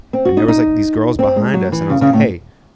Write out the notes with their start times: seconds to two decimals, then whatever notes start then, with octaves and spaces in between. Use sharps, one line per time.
0.13 C4
0.25 F#4
0.37 D#4
0.48 D#4
1.19 C4
1.36 G#3
1.54 F#3
1.72 E3
1.90 C#3
2.01 C#3
2.13 A2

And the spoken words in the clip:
and there was like these girls behind us, and I was like, hey,